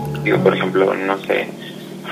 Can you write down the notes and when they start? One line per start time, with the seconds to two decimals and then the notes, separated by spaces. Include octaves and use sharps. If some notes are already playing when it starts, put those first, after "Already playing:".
Already playing: D2 G#5
0.33 C#3 F#3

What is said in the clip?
digo, por ejemplo, no sé,